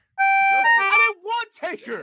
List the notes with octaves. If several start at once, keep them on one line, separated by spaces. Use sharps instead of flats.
G5
A#5
G4
D6